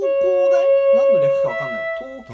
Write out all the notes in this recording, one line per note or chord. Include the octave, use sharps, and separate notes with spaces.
C#5
E5